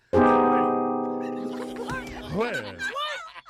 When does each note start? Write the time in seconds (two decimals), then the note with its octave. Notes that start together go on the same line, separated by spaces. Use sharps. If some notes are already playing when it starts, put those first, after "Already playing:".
0.13 B3 D#4 G4 G#4 C5